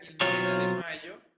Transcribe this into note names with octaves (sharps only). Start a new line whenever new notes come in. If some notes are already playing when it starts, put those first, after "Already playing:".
B1 F#3 C4 F4 C#5